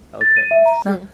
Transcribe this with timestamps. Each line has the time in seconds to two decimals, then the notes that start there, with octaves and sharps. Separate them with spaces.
0.21 A6
0.36 D#7
0.51 E5
0.66 A#5